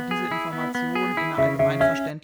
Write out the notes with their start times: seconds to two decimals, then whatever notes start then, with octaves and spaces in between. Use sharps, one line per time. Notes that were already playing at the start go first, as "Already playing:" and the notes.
Already playing: B3
0.11 G#4
0.32 E4
0.52 B3
0.75 B3
0.95 G#4
1.17 E4
1.38 C#3 E5
1.59 C#3 E5
1.80 C#4 E5